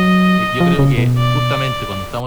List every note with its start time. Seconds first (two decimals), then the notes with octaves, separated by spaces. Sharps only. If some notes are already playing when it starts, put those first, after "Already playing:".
Already playing: F#3 D#5
0.60 F3
0.79 C#3
0.98 B2
1.18 D5